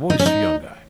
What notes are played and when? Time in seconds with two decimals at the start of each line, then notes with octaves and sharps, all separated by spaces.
0.10 D#4
0.19 C#4
0.26 D#4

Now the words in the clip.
Boy, he's a young guy.